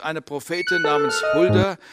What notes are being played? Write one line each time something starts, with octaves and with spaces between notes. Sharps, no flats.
C#7
F#6
A4
F6
D#5
G#2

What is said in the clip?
eine Prophetin namens Hulda.